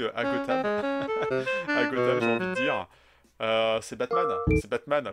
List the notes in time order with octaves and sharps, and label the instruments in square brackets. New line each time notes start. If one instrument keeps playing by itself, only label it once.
[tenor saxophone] C#4
C4
G#3
C#4
A4
C3
C5
D4
B2
A#2
F#3
C5
[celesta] A#4 D6 E6 [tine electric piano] F5
[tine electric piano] A#1 E2 D#3 [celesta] D#4 A4 D7